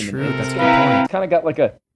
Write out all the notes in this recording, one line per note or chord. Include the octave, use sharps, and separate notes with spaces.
C3 A4 A#4
C4 E4 B4 F5 G5 A#5